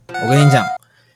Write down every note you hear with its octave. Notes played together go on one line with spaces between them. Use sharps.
F3
F#5
F#4
D#5
F5
B3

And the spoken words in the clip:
我跟你讲，